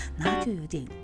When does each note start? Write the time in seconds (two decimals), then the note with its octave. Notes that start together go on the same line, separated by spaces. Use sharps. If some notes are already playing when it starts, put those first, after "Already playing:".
0.25 G3 D4 F#4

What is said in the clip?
然后就有点